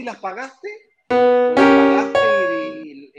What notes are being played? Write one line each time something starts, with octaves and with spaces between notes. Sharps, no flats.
B3
C#4 G4 A#4
C#5